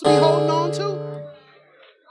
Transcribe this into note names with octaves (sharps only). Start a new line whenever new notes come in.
D3 G#4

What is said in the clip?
to be holding on to.